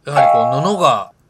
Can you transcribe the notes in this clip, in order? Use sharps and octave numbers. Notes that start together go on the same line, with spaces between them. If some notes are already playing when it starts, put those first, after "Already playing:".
D#5 F5 G5 G#5 C#6 E6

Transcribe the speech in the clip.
やはりこう布が